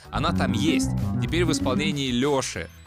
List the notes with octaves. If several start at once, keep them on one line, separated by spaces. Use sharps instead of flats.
G#1
F#2
G2
C4
B1
G2
B2
B1
C#4
G2
G3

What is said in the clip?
она там есть. Теперь в исполнении Леши